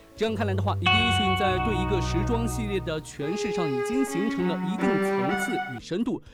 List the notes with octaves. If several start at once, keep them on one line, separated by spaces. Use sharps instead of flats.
G2
C#2 F#2 F#4
B1 D#4
G#4
C#4
F#3
G3
F#5